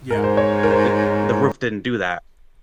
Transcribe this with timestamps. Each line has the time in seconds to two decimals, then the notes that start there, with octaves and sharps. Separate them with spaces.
0.04 G#2
0.11 A#4
0.24 C5
0.37 C#5
0.63 A#4
0.71 C5